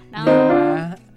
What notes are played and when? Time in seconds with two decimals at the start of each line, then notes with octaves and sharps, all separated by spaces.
0.27 C4 D#4
0.49 D4 F4